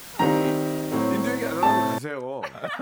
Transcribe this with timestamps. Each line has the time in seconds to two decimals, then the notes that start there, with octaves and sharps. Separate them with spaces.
0.19 D#3 G3 C4 A#5
0.92 A2 F#3 C4
1.63 A2 A3 C4 A5